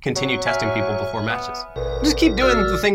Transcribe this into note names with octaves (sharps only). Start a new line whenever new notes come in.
F#3 C#5
E5 G#5 F6
B3
A1 D2 B2 A#4 B4
F#4 D5 E6 F6